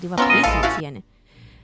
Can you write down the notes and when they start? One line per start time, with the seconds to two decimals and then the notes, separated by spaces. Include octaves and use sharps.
0.18 B3 C#4 F4 A#4 E6
0.30 A#2 G#3 D#5
0.43 A1 E3 G#3 A4 F5
0.63 C#4 E4 F#4 F5